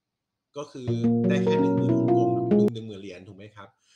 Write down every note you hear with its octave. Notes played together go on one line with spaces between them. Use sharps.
A#2
A#3
F#3
A#4
C#4
B2
E4
F4
G#3